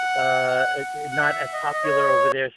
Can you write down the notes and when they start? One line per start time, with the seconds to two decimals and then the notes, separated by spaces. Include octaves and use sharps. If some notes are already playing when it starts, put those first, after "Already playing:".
Already playing: F#5
1.11 F#5
1.21 E5
1.53 D#5
1.73 D#5
1.84 C#5